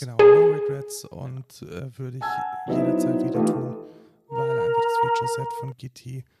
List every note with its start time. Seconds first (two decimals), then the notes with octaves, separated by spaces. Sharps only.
0.19 G#4
2.21 F#5 G#5 A5 E6 G#6
2.68 F#3 B3 C4 D#4 E4 E5
3.34 E3 A3 D#4 F4 G4
4.29 A#4 A#5